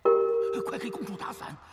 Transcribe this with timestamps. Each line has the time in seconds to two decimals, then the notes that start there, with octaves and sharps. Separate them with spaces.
0.05 G4 A#4